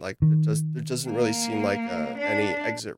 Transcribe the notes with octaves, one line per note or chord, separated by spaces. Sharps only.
D#3
A#3
D4